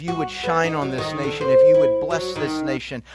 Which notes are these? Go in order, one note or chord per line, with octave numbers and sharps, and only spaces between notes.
F#4
B3
D#4
F#3
D#3
D3
C5
E4
F#3
D#3